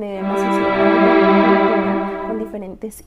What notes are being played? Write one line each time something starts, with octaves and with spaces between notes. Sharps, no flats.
G3 E4